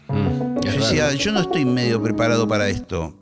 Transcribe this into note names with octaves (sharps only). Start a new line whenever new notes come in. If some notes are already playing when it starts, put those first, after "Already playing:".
C#3
B3
B3
C#4
C#4
B2
C#4
C#4
F#4
F#4
C#4
G#3
D#4
D#4
G#3
G#3
B3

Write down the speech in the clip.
Mm, es Yo decía, raro. yo no estoy medio preparado para esto.